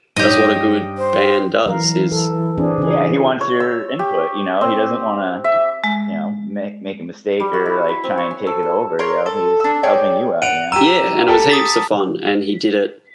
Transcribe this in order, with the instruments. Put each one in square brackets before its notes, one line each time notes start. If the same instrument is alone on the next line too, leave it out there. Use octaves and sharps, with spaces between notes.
[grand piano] G2 [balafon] D#4 C#5 [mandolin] G4 D#5
[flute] C5
[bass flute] E3 [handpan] F#3 A#4 F5
[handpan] A4
C4 D4 G#4
C#3 D#4 G#4
[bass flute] F4
[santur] C#5
E6
G4
C4
E5
[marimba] G#3
[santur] G3
F#4
E4
B5
C4
C#5
G#5
A4
A5
[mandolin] A#4 C#5 C6
A4
D4 E6
G#4 C#5 D5 G5
[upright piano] F#5 D7 [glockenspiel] D#7 F7
[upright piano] G4 E6 [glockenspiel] A#5 D#7 E7
[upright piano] G4 A4 A5
[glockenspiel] D#6 A6 B6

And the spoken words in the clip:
that's what a good band does. Is yeah, he wants your input. You know, he doesn't want to you know make make a mistake or like try and take it over. You know, he's helping you out. You know. Yeah, and it was heaps of fun, and he did it.